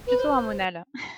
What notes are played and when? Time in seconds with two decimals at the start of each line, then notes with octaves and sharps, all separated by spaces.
0.06 B4
0.17 C5
0.28 C5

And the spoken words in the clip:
plutôt un monal.